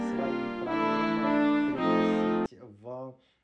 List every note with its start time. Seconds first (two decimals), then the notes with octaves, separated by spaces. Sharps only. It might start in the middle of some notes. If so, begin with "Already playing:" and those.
Already playing: G3 A#3 D4
0.13 F4
0.67 E3 A3 D4 E4
1.22 D4
1.77 F3 A3 C4 D#4